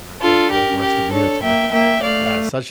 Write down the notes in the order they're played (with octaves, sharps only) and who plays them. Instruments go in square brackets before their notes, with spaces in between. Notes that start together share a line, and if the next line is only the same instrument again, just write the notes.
[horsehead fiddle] D4 [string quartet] F4 A4
[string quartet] G4 A#4
[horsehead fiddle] C#4
[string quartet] G4 A#4
[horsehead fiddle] D4 [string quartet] A4 C#5
[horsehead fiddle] A#3 [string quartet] E5 G5
[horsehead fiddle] A#3 [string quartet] E5 G5
[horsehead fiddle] A3 [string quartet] D5 F5